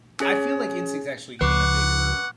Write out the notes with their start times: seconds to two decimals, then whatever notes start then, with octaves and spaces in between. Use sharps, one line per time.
0.20 C#4 G#4 C#5
1.41 C#2 F3 B4 F#5 C#6 D6